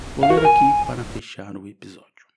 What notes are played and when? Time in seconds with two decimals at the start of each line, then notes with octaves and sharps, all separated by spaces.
0.23 F5
0.30 F#4
0.37 A#4
0.45 G#5